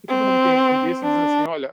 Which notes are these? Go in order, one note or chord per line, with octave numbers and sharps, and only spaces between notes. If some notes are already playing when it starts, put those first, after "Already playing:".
C4
D4